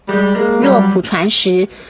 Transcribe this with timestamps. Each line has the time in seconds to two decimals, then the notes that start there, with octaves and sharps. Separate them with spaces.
0.09 G3 G#3
0.35 G#3 A#3
0.61 F#3 G3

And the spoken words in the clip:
若普传时，